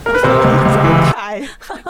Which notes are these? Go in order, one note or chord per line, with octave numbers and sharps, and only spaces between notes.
A#4
B4
C3 C5
C#2
C#2
E3